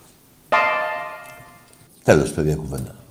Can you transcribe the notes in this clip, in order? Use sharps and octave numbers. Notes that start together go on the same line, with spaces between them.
D#5 F5 A5 C6 D6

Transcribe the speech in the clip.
Τέλος, παιδιά, κουβέντα.